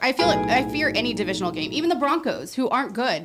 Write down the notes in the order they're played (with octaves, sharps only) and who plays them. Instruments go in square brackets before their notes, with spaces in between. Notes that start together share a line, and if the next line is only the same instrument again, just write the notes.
[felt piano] B1 A2 D7 [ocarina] D#4 [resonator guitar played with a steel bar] G#4 [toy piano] B4 B5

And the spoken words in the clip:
I feel I fear any divisional game, even the Broncos, who aren't good.